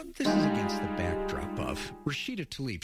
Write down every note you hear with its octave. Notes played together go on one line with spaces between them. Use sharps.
G3 G#3 D#4 F4 G4 G#4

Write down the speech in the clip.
this is against the backdrop of Rashida Tlaib.